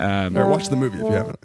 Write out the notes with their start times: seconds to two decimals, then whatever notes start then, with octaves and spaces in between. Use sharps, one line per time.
0.35 G3
1.00 A3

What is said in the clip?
Um, Or watch the movie if you haven't.